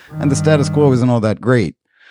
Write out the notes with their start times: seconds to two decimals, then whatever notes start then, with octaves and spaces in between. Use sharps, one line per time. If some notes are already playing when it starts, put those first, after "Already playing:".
0.11 G2 D#3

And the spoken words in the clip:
and the status quo isn't all that great